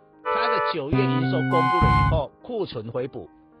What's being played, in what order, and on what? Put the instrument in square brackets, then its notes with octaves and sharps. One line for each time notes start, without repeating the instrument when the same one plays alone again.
[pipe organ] A4 B4 D5
[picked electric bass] C3 [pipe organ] B3
[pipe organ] F#5
[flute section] G#5 C6
[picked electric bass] G#1 C#2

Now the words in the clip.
它的九月营收公布了以后，库存回补，